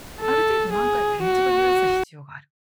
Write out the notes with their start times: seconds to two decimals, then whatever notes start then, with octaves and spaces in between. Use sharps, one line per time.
0.21 A4
0.73 G#4
1.24 F#4